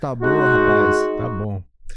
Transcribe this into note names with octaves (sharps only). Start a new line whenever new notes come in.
G#3 D#4 F#4